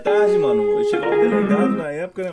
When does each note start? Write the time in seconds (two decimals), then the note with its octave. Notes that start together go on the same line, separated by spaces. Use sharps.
0.07 G#4
0.93 F4
1.03 A#4
1.12 G#4
1.22 A#3
1.32 G#3
1.42 G3
1.51 G#3
1.61 C4